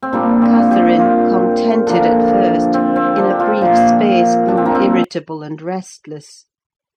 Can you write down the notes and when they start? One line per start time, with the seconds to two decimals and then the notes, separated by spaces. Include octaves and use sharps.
0.02 C4
0.13 A#2 G3 A#3 D4
0.42 C4
0.71 G4
0.99 F4
1.87 D3 F3 A#3 D4
2.74 C4
2.96 C4
3.18 D4
3.30 G4
3.40 F4
3.61 A#2 F3 A#3
4.48 D4
4.57 C4
4.65 A#3
4.75 C4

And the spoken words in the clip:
Catherine, contented at first, in a brief space grew irritable and restless.